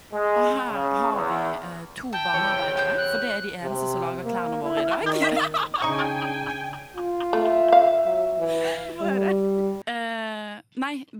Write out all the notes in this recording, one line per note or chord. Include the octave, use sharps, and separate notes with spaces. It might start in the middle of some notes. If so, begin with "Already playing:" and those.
G#3
C#3
E2
E5 G5 A5
E2 C3 C#5
B3 C5 G6
F#6
C3
A#3
E4
D#3
C#3 D4 D#4 G5 G#5 C#6
F4
A3 E5
F5
F#3
E3
G3